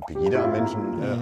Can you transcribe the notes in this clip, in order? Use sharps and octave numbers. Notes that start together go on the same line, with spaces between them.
G2 G4
E4
F4
A#3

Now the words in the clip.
Pegida-Menschen Mhm.